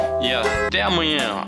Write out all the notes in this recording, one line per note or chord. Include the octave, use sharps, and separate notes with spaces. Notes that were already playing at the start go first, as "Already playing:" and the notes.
Already playing: E4 G4 C5
G#4 C5 E5